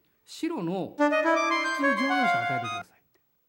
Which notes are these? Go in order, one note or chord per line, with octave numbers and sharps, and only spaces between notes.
D4
D#5
E4
D6
C6
G6
C#5
C6
F#5
F5
F5
D#6